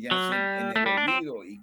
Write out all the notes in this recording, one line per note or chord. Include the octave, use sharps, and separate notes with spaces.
F#3
G3
A3
G3
D4
C4